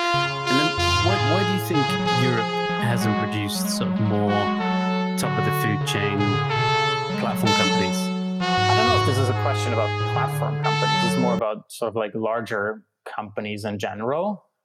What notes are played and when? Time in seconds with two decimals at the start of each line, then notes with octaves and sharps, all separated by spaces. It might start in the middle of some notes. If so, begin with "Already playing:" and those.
Already playing: F4
0.14 C#3
0.46 F4
0.78 F2 F4
0.95 G#2
1.09 A2 G#4
1.73 C#3 G#4
1.89 F#3
2.00 F#3
2.06 F3 G#4
2.37 G#4
2.69 F3
2.80 G#3
2.90 F#3
3.00 G#3 F#4
3.55 F#3
3.65 G#3
3.81 F#3
3.96 G#3
4.05 F#3
4.13 G#3
4.28 F#4
4.47 G#3
4.59 F#3 A4
5.23 D3 F#4
5.81 C#3
5.86 D3 G#4
6.02 C#3
6.19 A2 G#4
6.34 D3
6.45 C#3 A4
6.56 B2
6.68 C#3
7.10 F#3
7.14 G#3
7.30 F#3
7.45 G#3 A4
7.61 F#3
8.40 F3 F#4
8.57 G#2
8.73 A2
8.81 G#2
8.88 F#2
8.97 G#2
9.36 G#4
10.01 A2
10.16 D3
10.64 A4
10.95 F#3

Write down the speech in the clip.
And then why, why do you think Europe hasn't produced sort of more top of the food chain platform companies? I don't know if this is a question about platform companies. It's more about sort of like larger companies in general.